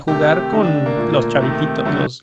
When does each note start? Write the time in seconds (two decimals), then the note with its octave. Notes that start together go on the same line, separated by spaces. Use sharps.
0.08 C3 D#3 A3 G4
0.52 D3 A3 D#4
0.63 D4
0.86 A#3
0.97 A#2 A3
1.40 C3 D#3 A3
1.85 D3 F#3 A3